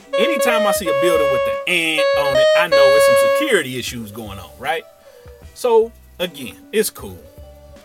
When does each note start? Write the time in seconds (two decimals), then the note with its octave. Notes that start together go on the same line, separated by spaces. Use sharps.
0.13 C#5
0.39 C#5
0.50 D#5
0.87 C#5
1.98 C#5
2.24 C#5
2.35 D#5
2.72 C#5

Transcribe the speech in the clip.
anytime I see a building with the ant on it, I know it's some security issues going on, right? So again, it's cool.